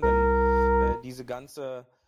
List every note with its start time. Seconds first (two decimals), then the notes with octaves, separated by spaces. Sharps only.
0.03 C2 A#4